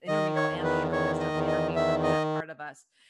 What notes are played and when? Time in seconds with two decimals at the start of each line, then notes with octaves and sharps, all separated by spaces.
0.08 D#3 D#5
0.36 C#5
0.50 E2
0.64 B4
0.92 D#3 C#5
1.20 D#5
1.34 E2
1.48 D#5
1.76 D#3 E5
2.03 D#5